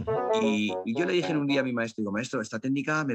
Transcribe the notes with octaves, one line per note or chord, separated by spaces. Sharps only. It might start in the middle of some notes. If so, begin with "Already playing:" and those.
A3
F#2 B3
A3
C#3
F#2
C#3
F#2
C#3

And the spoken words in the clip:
y, yo le dije en un día a mi maestro, digo, maestro, esta técnica me